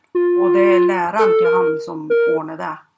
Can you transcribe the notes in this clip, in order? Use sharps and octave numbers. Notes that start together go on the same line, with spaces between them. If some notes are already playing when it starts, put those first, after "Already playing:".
F4
A4
A#4
A#4